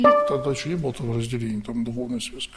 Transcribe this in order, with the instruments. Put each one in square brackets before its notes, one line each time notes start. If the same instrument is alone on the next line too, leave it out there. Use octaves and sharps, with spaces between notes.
[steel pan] D5